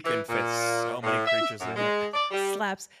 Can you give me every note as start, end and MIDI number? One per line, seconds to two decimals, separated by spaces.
0.05 0.20 52
0.29 0.92 46
1.03 1.25 45
1.26 1.49 76
1.60 1.71 42
1.76 2.07 56
2.13 2.25 74
2.31 2.54 55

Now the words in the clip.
can fit so many creatures in it. Slaps.